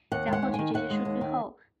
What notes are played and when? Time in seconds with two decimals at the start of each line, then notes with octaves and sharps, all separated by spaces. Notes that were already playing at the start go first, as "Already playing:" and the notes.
0.12 D#2 F#5
0.28 G#3 F#5
0.42 D#2
0.54 D#3 G#5
0.74 D#2 F#5
0.90 G#3
1.05 D#2
1.21 D#3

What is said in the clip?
在获取这些数据后，